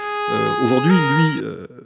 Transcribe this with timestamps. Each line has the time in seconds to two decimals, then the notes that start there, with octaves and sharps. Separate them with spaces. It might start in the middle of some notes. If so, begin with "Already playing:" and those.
Already playing: G#4
0.90 A#4